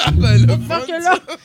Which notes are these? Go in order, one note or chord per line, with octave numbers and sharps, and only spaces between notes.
D3
E2
F3
A#2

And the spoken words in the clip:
Pas de parquer là.